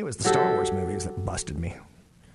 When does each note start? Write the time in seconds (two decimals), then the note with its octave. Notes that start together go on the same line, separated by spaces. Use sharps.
0.24 F#3 G4 A4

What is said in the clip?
it was the Star Wars movies that busted me.